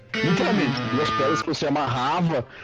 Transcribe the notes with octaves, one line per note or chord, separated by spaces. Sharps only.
A3
G3
F#3
D3
C#3
B2
A2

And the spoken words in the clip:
literalmente, duas pedras que você amarrava